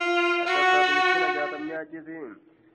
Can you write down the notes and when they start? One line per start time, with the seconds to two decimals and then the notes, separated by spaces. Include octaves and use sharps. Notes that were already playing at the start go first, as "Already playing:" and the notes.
Already playing: F4
0.46 F#4